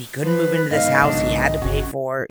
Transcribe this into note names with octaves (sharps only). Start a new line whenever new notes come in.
F3 B4
G#2 D#3 B3 D#5 F5
B1 C#3 D4 D#5
G1 C#4 F#4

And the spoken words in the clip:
He couldn't move into this house he had to pay for.